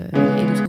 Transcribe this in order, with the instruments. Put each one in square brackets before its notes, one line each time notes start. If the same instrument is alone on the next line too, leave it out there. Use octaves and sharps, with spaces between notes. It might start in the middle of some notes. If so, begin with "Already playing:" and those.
[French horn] C#3 [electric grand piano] E3 G#3 B3